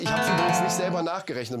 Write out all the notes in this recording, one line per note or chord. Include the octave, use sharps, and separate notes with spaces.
A3
B3
F#3
F3
F3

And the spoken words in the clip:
Ich habe es übrigens nicht selber nachgerechnet.